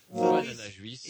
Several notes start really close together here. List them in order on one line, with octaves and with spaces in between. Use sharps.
F#3 A#3 F3 D#4 F#4